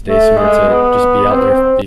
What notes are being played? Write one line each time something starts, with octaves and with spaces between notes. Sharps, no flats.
A3
G#3
B3
C4
C4